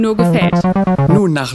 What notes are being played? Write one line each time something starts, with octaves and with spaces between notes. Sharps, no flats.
F3
E3
F3
F3
F#3
G3
F#3
C#3
D3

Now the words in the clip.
nur gefällt. Nun nach